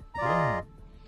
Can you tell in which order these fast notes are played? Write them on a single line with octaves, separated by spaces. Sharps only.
A#5 D5 F4 G#4 D#5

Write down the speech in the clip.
Porra.